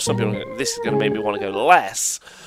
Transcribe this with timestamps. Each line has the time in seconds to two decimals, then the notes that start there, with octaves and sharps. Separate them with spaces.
0.07 A#2 G3 A#4
0.34 C5
0.59 A#4
0.86 C#3 G#3 G#4
1.12 G#4
1.37 G4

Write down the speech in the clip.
Some people, gonna, this is going to make me want to go less.